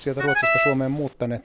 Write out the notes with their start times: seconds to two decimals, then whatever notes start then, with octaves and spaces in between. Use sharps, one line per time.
0.20 F#4
0.28 F#5
0.35 G#5
0.43 E5